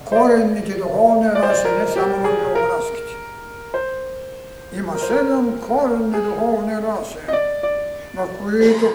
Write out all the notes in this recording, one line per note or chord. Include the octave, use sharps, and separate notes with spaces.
C5
D5
D5
C5
D5
A#4
G4
G#4
A#4
C5
A#4
C5
A#4
G#4
D#5
D5
D5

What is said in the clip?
коренните духовни раси, не само в географските. Има седем коренни духовни раси, в които